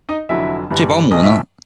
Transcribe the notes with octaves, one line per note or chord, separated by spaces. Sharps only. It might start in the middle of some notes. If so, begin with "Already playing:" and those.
D#4 D#5
F1 F2 D3 F#3 E4 E5
G1 G2 E3 G3
B1 A#2 F3 D#5
E5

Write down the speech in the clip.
这保姆呢